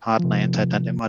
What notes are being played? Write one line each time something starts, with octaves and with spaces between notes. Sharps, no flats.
C3 F3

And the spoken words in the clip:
Partner eben halt dann immer